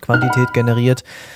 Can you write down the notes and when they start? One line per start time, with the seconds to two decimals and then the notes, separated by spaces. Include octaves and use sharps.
0.14 F6
0.22 F#5
0.30 B5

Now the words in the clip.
Quantität generiert,